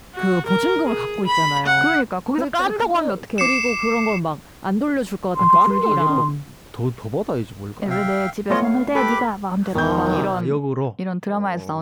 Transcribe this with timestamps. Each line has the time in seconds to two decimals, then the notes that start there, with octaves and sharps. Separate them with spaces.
0.15 F#4
0.46 A#4
0.85 G#4
1.26 B5
1.67 F#5
3.38 D6 C7 C#7 E7
5.33 C6
7.90 E5 F5 G5
8.50 A3 B3 F4 C#5 D#5
8.64 F5
8.95 G4 A4 B4 B5 D6
9.74 E1 D#3 G6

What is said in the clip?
그 보증금을 갖고 있잖아요. 그러니까 거기서 그러니까 깐다고 하면 어떡해. 그리고 그런 걸 막 안 돌려줄 것 같은 아, 그 불길함. 더, 더 받아야지 뭘. 예, 왜내 집에 손을 대 네가 마음대로 아, 막 이런 역으로 이런 드라마에서 어.